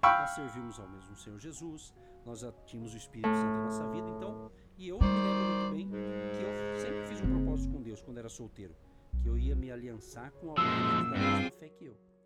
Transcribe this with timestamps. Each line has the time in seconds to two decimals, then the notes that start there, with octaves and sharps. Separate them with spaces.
0.03 F5 G5 B5 C#6 E6
3.24 A2
5.01 D#3 G3 C5 D5
5.90 G#2
7.23 F#1 C4
9.13 B1
10.57 F#2 A#2 F3 G#3 E6
11.15 G2 C4 F4 G#4